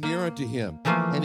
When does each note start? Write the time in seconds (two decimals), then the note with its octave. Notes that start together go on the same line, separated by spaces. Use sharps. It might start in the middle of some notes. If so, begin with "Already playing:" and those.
0.03 A#3
0.85 E3 F3 A3 A#3 F4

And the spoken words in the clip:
near unto him, and